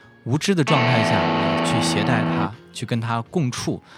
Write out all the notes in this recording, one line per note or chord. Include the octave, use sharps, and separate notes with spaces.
E2 A3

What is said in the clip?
无知的状态下啊，去携带它，去跟它共处，